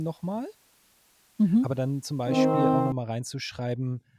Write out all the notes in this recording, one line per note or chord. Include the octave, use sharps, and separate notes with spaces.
D#3 C4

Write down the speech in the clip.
nochmal. Mhm. Aber dann zum Beispiel auch nochmal reinzuschreiben,